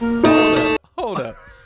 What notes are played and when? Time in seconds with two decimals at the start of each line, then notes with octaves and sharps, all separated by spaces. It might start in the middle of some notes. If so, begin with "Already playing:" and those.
Already playing: A#3 A#4
0.23 A3 D#4
0.56 A3